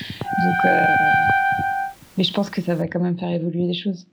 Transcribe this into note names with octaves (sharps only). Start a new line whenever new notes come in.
F#5 G5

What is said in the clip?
donc, mais je pense que ça va quand même faire évoluer les choses.